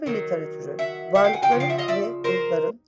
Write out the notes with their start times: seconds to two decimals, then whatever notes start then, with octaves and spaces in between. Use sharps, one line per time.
0.06 D#3 F#3
0.79 E5 F#5
1.15 E5 F#5
1.24 F5 G5
1.33 F#5 G#5
1.42 F5 G5
1.52 C#3 F3
1.60 F5 G5
1.69 E5 F#5
1.78 D#5 F5
1.88 D5 E5
2.24 A#4 C5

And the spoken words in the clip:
ve literatürü varlıkların ve ruhların